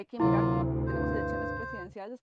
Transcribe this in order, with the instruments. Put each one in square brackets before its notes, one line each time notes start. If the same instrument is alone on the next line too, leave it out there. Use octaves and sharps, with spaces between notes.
[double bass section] D2 C3 [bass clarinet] F#3 [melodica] A#3 F4 [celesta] E4
[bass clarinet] G2 [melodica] C5